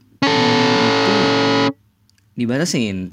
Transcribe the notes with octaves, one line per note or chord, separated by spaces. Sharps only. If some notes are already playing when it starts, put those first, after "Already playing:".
C#4 A4